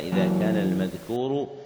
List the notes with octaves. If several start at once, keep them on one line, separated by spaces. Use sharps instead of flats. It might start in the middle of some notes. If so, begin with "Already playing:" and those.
E3 F#3 A#3